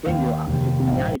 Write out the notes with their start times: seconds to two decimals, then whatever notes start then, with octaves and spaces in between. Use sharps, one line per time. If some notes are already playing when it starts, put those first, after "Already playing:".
0.06 D#2 D#3 F5
0.47 F1 D#2 D#3
0.87 A#1 G#2 D#3 F5